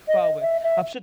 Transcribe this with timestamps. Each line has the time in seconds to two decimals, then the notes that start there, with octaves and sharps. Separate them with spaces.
0.08 D#5
0.42 E5
0.63 E5